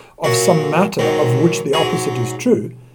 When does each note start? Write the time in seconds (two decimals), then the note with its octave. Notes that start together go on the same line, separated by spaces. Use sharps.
0.24 A#2 F#3 F#4
0.99 G#2 D#3 F#3
1.73 G#2 F#3 G#4